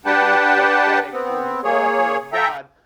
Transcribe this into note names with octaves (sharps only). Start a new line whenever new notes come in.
D4 G4 B4 F#5 G5 A5
B3 C4
A#3 G#4 C#5
A4 E5 G5 A#5